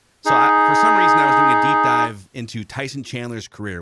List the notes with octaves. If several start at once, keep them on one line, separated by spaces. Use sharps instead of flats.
D#4 G#4